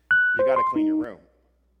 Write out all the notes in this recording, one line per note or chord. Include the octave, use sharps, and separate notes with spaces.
F#6
C5
C6
D#4